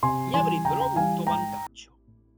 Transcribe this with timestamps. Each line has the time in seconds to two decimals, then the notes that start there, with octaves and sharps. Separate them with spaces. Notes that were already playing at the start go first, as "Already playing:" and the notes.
0.03 C3 G#5 C6
0.34 E3 G3 G#5 C6
0.65 C#3 G5 A#5
0.80 G5 A#5
0.96 E3 G3 F5 G#5
1.27 G#2 G5 A#5